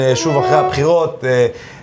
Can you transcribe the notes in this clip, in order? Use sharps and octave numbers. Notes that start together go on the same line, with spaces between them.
A#4
E4
E5
F#4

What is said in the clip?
אה, שוב אחרי הבחירות.